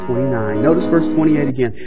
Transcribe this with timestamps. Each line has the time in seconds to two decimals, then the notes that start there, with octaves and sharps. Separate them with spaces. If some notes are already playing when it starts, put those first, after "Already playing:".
Already playing: F#2
0.15 C#5
0.54 G#3 D#4
0.67 B3
0.80 G#2 G#3
0.95 D#4
1.35 B3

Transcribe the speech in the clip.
29. Notice verse 28 again.